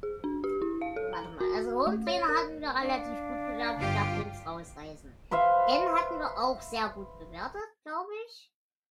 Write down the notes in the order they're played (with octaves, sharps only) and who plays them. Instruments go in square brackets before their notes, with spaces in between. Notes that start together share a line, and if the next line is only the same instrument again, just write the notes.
[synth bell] G#4
D4
G4
E4
F5
A4
A#5
F#4
A3
C#5
A#4
[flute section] D4 F5
[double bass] G1 [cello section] F4 G4
[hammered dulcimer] B4 C5 E5 F5